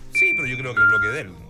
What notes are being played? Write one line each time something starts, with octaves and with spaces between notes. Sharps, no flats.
D7
F6